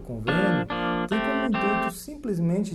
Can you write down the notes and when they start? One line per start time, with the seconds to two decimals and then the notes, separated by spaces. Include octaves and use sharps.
0.28 F3 A#3 D4
0.70 F3 A#3 D4
1.12 A3 C4 G4
1.54 A3 C4 G4